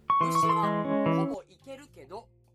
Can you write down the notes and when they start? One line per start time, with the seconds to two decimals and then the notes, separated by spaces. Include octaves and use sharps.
0.10 C#6
0.21 E3 C6
0.35 C#6
0.43 E3
0.49 C6
0.63 G#3
0.85 C#4
1.06 E3